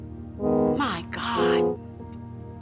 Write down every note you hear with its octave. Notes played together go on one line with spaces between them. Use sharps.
D#3 G#3 B3
F3 B3 F4 G#4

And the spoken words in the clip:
My God.